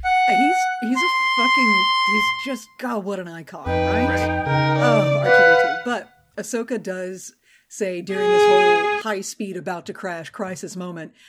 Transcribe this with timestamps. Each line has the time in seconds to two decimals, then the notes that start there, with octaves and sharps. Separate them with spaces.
0.04 F#5
0.96 C6
3.66 F2 D#4 B4 G5
4.47 C#3 D#4 A#4
4.79 D5
5.24 B4 F5 F#5
8.14 G#4